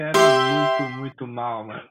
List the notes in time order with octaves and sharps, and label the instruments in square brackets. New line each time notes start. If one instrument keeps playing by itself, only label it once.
[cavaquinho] G4 [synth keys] E5 C6